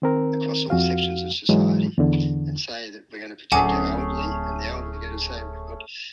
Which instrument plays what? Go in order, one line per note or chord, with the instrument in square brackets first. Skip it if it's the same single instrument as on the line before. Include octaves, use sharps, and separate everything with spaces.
[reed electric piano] D#3 C4 A#4
F2 F#4 F5
G#2 E3 F#3 G#3
E2 D3
[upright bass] D1 [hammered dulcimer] A3 C#4 G#4 [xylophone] F#5 G#5 D6